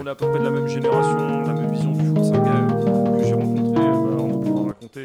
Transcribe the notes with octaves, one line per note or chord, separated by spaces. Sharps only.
C#3 A#4
A#3
C#3
A#3
A#4
D#3 G#4
A#3
A#3
D#3
G#3
D#3
D#3
G#3
A#2 G4
A#2
A#3
G3
A#3
A#2
A#3
A#3
C#3 E4
A#3
C#3
G3
G3 D#4